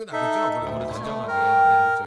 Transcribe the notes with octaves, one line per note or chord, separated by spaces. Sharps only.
D#4 A4 E5
D2
A3
A#4 G5